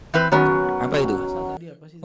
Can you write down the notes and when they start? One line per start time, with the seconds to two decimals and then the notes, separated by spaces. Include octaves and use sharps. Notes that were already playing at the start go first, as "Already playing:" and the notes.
0.14 E3 C4 B4
0.32 D#3 F#3 B3 C#4 F#5